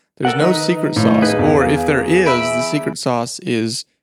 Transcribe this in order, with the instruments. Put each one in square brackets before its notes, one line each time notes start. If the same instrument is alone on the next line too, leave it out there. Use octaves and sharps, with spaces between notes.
[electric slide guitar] A4 A#4 F#5
[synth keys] D#3 [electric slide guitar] D#4 B4 [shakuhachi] D#5
[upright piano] A2 [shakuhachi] F5
[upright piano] D#4 [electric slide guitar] G#4 B4
[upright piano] E2
[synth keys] E5 B5 D7